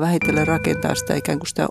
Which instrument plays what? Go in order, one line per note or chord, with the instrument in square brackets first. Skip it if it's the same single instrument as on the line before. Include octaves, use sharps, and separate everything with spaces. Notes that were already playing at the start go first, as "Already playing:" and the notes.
[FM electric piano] D#2 G#2 [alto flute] B4 [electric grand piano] D7